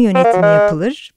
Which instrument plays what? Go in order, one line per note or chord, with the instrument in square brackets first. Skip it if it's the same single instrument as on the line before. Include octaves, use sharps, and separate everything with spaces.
[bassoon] C4
A#3
F#3
G#3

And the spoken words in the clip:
yönetimi yapılır,